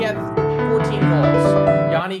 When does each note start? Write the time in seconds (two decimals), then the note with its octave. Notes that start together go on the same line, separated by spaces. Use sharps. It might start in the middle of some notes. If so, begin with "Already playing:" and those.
Already playing: B1 E3 G4
0.15 A2
0.37 D2 A4
0.59 B3
0.80 D2
1.02 D3
1.23 E4 D5
1.34 B4
1.45 G3 D5
1.56 D5
1.66 A1 E5